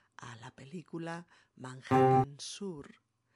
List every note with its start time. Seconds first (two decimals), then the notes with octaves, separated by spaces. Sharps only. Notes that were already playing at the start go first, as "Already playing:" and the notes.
1.91 C3 G5